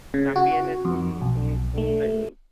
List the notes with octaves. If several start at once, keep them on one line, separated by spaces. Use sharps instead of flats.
C#3
F#4
F2
B1
A3